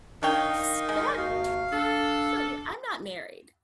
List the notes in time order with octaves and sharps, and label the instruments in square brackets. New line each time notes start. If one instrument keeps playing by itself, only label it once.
[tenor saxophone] D#3 [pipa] D4 C#5 G5 [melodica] F5
[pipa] G#3
[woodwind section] D#2 C3 F#4 [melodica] F5
[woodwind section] D4 [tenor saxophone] A4